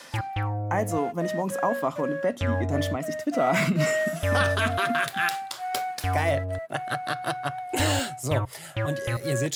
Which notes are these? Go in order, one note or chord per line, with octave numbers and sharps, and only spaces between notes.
A2 A5
G5
G#2
F5
D#5
C#5
D5
C#5
F#2 C#5
D5
E5
D#5
F5
E5
D#5
F#2 D5
E5
F#5
F5
G5
F#5
F#2 F#5
E5
E5
G5
F#5
F#2
G2
G#2
A2 C#5
A#2
C#5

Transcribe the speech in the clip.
Also, wenn ich morgens aufwache und im Bett liege, dann schmeiße ich Twitter an. Geil. so, und ihr, ihr seht